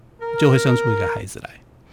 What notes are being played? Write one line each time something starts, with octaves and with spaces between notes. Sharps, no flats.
A#4